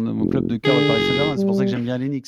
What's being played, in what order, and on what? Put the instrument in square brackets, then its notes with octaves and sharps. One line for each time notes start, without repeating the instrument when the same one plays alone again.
[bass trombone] F1
[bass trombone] D3 [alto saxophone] G#4
[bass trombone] F#1
G3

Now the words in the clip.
mon club de cœur, le Paris Saint-Germain. C'est pour ça que j'aime bien les Knicks.